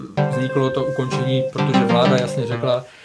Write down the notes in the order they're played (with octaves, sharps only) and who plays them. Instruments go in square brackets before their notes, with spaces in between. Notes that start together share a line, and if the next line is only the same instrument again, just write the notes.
[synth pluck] D3 G3 [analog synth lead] C5
[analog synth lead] C5
C5
[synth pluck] D3 G3
[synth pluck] D3 G3 [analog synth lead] C5
[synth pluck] G3 C4
[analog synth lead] A#4
[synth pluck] F3 A#3
[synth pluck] D3 G3 [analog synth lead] C5
[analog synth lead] D5
C5
A#4
[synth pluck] A#2 [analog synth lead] D5